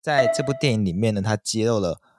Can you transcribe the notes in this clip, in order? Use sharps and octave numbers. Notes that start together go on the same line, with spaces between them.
E5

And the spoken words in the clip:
在这部电影里面呢，它揭露了。